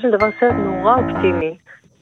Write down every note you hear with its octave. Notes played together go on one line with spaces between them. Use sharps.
C7
A1
A1
F#2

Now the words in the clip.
של דבר סרט נורא אופטימי.